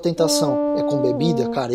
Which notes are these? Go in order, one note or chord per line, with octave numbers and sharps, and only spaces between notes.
D4
A#3